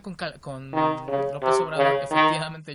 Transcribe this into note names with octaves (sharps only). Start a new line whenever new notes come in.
D#3
C#3
C3
C#3
D#3